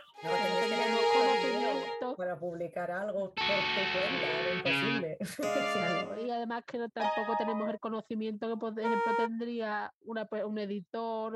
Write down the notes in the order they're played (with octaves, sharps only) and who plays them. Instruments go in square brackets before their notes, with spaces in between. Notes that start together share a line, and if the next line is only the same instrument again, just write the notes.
[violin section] G#4 A#4
[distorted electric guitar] F#4 A4
C#3
[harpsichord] G#3 [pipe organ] D5 F5
[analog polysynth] D#5 [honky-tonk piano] G#5 A#5
[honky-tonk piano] B5
[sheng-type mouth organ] A#4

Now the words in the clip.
no, que no teníamos conocimiento para publicar algo por tu cuenta, era imposible. Y además que no, tampoco tenemos el conocimiento que, por ejemplo, tendría una, un editor